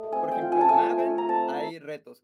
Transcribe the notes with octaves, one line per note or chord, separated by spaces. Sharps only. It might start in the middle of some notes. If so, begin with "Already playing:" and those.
Already playing: A3 D#5
C4 G#5
G5
F4
G#5
A5
A3 G#5
A3
A#5
C4 A5
E4